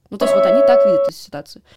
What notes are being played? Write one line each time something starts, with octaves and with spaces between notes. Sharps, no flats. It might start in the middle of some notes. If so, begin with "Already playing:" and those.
C#5 E5